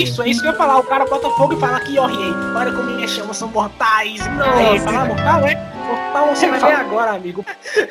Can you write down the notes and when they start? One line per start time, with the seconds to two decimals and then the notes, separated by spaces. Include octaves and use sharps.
0.25 A#3
0.38 F#6
0.53 A4
0.74 B5
0.87 C5
1.01 A#4
1.24 A#5
1.38 D#3
1.50 G#4
1.64 G#6
1.97 C2 C#5 F6
4.20 D#1 A1 F#4
4.44 A3 C4 E5
4.71 E4
4.99 F2 D3 D5
5.18 G2 A#2 D3 E5
5.74 C4 F#4 G#4 A5
6.20 C#4 E4 B4 B5
6.62 F4